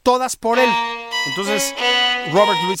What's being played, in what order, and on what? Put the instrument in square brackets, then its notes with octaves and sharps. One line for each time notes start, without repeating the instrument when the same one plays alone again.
[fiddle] A#3
B5
C#4
B3
A#4